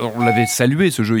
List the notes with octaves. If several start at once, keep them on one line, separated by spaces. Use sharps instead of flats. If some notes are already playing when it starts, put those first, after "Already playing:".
F#5